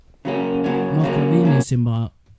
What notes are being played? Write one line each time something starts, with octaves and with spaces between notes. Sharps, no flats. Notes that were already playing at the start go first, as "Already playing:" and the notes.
C#3 F#3 A#3 C#4
C#3 F#3 A#3 C#4
C#3 F#3 A#3 C#4
C#3 F#3 A#3 C#4